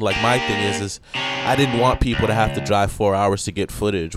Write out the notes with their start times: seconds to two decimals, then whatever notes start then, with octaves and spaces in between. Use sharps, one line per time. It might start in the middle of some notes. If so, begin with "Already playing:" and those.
0.12 A#3 G4
1.15 C3 C#4
2.13 C#2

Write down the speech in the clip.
Like my thing is is I didn't want people to have to drive four hours to get footage.